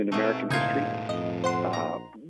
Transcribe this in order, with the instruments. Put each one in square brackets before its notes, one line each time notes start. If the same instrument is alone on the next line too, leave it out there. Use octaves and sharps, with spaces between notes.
[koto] B2 A3 [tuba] C4 [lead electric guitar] D#4 G#4
[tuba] E1 [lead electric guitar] A2 G#4 [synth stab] C#3 G#6 [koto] D#4 F4
[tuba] F2 [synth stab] D#5
[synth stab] C5 F#5 C6
[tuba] A#1 [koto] A#5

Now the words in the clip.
in American history, uh,